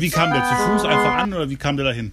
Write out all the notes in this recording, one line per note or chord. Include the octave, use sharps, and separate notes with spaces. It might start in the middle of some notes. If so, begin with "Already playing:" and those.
D#5
F5
B3 G5
B5
G#3
B3
C6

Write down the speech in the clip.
Wie kam der zu Fuß einfach an oder wie kam der dahin?